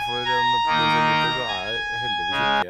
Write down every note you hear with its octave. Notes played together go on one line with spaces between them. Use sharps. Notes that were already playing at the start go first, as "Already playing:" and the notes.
Already playing: G#5
A#5
D#3 A#3 D#4
G#5
C#3 G#3